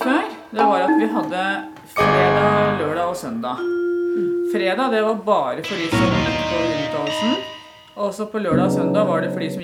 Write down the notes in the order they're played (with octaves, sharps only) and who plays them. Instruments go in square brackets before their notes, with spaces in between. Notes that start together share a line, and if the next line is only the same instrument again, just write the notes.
[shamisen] D#4 E4
C#3 G#5
[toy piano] D#4
[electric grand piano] G1 G#4 D#5 D6 C#7
[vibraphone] F4
[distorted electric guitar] D3 E4
[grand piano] B1 A2 [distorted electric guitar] B3 C#5 [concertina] A#4
[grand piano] D#2 [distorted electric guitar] A#2 F4 [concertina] D#4
[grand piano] G6
[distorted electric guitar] A#5 B5
[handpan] C#3 F#3 B3 D4 D#4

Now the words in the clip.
før, det var at vi hadde fredag, lørdag og søndag. Fredag det var bare for de som gikk på grunnutdannelsen. Og så på lørdag og søndag var det for de som